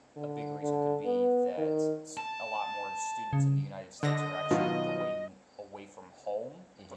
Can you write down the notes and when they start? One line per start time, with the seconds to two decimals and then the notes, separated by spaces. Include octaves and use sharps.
0.17 D3
0.63 D3
1.06 B3
1.58 D#3
2.17 A5
3.33 C#3
4.03 D3 D#5 A#6
4.51 B2 D#3 F#3 F4